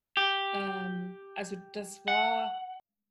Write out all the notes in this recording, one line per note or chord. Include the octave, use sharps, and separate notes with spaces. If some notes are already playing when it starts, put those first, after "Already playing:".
G4
F#5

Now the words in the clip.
Ähm, also das war